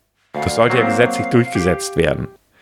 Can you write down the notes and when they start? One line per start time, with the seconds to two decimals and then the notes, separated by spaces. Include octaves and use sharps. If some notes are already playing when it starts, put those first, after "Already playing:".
0.35 D2 F5
0.70 F#3 A#3 C4
1.55 G4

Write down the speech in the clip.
Das sollte ja gesetzlich durchgesetzt werden.